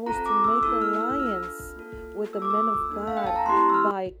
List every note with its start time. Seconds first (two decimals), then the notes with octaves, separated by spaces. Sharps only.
0.06 C4 F4 A4 A#5
0.26 D6
0.44 E6
0.63 A#3 E4 A4 E6
0.82 F6
1.01 E6
1.19 D4 F4 A4 F6
1.76 A#3 F4 A4
2.32 A#3 F4 A4 E6
2.42 D6
2.50 E6
2.89 A#3 D4 A4
3.08 F5
3.17 G5
3.27 A5
3.36 A#5
3.45 A3 C4 E4 G4 C6
3.70 E6
3.74 F6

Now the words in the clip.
was to make alliance with the men of God by